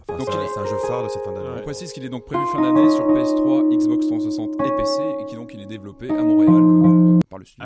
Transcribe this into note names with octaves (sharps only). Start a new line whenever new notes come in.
G#4
C5
C5
A#4
G#4
F4
D#4
C#4
D#4
D#4
C#4
D#4
F3
F3